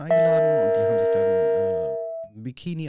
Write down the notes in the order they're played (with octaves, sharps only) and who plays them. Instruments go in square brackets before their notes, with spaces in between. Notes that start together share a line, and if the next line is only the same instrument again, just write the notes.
[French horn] A#4 [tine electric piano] E5